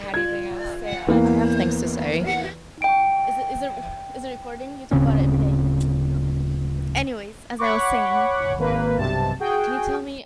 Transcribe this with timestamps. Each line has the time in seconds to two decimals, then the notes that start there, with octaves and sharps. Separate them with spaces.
0.14 F4 G#6
1.07 E2 E3 A#3
2.82 G5 D7
4.91 D1 C#3 C4 C#4
7.59 C#5 F#5 B5 C#6 D6
8.58 G#1 A#3 B4
8.97 B1 G2 C3 A5
9.40 F#4 G#4 G5